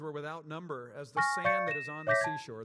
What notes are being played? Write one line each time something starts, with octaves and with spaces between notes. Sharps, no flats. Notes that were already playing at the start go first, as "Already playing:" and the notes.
G#5 C#6 F6 A#6
D5 F5 C#6 G6 A6 C#7
A#6 E7
C#5 E5 D6 G6 A#6 B6
A5 G#6